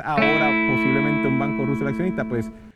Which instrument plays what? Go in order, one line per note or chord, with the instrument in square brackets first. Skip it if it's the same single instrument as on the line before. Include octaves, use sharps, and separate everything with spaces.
[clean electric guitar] A3 E4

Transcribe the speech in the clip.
ahora posiblemente un banco ruso el accionista, pues